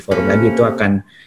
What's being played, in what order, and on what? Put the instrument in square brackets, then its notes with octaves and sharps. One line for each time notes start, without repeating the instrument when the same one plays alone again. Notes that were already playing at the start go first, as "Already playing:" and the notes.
[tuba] C3 [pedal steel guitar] A#3 C#4 [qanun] A4 B4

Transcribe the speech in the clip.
forum lagi itu akan